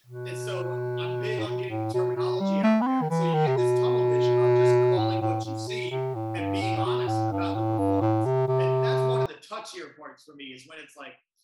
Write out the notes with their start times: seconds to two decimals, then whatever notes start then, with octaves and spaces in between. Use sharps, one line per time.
0.06 B2
1.39 A2
1.46 B2
1.69 A2
1.94 B2
2.16 B2
2.40 G3
2.63 A3
2.81 B3
2.87 C4
3.02 D#3
3.10 E3
3.33 D#3
3.47 C3
3.57 B2
4.98 A2
5.21 A2
5.45 A2
5.67 B2
5.91 C3
6.15 A2
6.38 G2
6.62 A2
6.76 A2
6.85 B2
7.07 A2
7.31 G2
7.54 A2
7.78 G2
8.01 A2
8.25 C3
8.48 C3